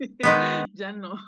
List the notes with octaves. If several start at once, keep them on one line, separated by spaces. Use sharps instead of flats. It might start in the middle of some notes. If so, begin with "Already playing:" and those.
D#3 G#3 B3